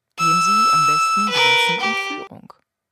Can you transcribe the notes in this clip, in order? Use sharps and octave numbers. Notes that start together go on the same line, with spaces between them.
E6
A#4 B4
G4